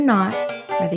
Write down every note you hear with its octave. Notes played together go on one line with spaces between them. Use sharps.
D#3
G#3 B3 D4
A#3
D4 G4